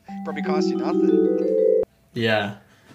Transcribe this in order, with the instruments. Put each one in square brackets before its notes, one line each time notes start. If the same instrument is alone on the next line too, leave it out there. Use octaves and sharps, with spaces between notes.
[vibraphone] G3
F#3
F#4
E4
D#4 F#4
F#4
E4 G4
F#4 A4
G4 B4
A4 C5
G4 B4